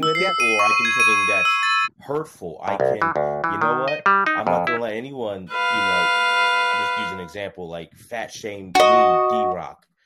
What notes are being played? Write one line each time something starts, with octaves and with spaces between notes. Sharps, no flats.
E6
C7
D#7
C#6
G#6
D#7
E6
A6
G2
C2
E3
D2
E3
D#3
D#5
G3
D#4
F2
E4
B4 F5
F#4 D#5